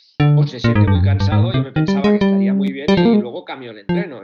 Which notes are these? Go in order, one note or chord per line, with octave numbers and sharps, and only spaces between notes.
D3
A#2
G#2
G2
F2
G2
G2
G#2
A#2
C3
D#3
G3
G#3
G3
G3
F3
A#3
G#3
F3